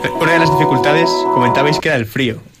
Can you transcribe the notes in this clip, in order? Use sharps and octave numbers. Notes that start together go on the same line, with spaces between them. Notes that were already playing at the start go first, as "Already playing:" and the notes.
Already playing: F#3 B3
E4
F#3
B3
F#3
E4
F#3
G#3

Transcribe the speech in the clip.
Una de las dificultades comentabais que era el frío.